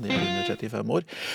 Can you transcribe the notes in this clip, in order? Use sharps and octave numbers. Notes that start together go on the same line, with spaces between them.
C4
F3
F4